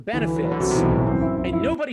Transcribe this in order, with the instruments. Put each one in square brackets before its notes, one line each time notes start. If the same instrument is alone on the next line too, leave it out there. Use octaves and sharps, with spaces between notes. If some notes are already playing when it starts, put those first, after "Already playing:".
[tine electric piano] D2 D3 [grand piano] E3
[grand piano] B4
[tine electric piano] F#3
[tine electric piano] E3 [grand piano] B4
[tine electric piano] D3
[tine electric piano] C2 C3 [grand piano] F#4
[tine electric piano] C3
[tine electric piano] B1 B2 [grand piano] E3
[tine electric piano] A1 A2 [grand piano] E3
[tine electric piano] F#2 [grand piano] C4
[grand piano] E4
E4
E4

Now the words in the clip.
benefits. And nobody